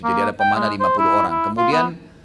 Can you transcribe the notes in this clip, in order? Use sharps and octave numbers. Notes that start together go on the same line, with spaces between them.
A#3
G5
G#3
C5
E4
E4
F4
B3